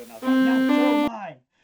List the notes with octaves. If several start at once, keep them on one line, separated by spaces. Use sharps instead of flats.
C4
D4